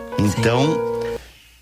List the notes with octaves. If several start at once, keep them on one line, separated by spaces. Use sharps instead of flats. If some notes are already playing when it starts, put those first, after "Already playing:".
Already playing: A#3 C#5
B4
A#2 B4
A#4
A#4
A#2 B4